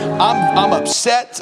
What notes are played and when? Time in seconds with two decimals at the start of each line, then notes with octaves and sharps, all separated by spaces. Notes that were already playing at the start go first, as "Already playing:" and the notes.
Already playing: D#3 G#3 C#4 F#4
0.12 G#5
0.31 G5
0.52 E3 A3 D4 F#4 G#5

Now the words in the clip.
I'm, I'm upset.